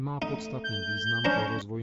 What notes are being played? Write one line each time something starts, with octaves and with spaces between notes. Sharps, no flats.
A3 D#4
G6
C#4 D4 C5 A#5